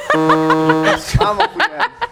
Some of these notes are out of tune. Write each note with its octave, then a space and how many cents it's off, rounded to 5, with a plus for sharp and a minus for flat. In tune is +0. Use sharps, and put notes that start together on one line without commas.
D#3 +30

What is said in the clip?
el espacio. Vamos,